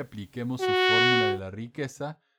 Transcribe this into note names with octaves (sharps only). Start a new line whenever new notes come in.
F#4